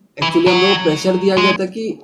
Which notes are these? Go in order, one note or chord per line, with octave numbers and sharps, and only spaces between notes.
E3
F#3
G#3